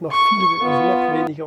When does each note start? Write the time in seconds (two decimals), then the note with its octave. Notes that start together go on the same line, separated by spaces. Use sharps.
0.12 C#6
0.63 B3 F4